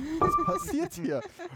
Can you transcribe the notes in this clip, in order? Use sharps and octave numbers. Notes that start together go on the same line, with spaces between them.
D6